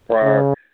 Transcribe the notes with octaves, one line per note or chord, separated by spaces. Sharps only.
C#3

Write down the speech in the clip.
prior